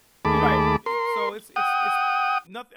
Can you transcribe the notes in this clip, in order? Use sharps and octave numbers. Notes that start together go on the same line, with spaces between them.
D#2 A3 G#4 A5 B5 D6
A#4 C6
F#5 G5 D#6